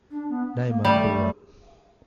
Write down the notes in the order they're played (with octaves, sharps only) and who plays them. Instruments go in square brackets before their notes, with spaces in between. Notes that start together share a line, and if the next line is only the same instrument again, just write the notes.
[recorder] D4
B3
A#3
[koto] G3 [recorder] A3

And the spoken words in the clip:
ได้มาบวช